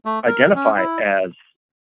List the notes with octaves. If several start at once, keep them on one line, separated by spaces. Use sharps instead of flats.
A3
A#4
C#4
E4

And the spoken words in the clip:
identify as